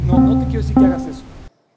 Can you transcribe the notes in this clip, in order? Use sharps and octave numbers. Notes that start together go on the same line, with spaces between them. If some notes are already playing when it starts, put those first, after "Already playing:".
Already playing: D2 C3
B3
C4
C4